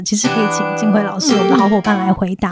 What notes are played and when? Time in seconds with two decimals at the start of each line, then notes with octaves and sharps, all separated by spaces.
0.24 E3 B3 D4 G4
1.29 A#3 G4 A4
1.59 A#3
1.84 A2 E4 F#5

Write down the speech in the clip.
嗯、其实可以请金辉老师，嗯、我们的好伙伴来回答。